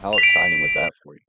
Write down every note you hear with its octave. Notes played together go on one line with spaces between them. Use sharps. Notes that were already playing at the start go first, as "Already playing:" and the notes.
F7
B6
D7